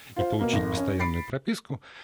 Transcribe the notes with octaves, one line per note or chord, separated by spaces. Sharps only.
F4 C5 F5
B2 A#3 A#4
G#1 F2 A#4 A#6
C#4
B5 A6 C7 D7